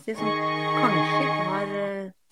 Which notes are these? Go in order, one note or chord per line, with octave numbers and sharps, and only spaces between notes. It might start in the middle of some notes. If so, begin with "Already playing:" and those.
D#3 G#4 D#5 C#6